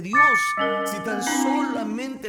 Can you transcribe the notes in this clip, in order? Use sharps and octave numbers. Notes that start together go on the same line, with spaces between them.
D6 A6 C#7
G3 C#4 A#4
A#3 C4
C4 D4 E4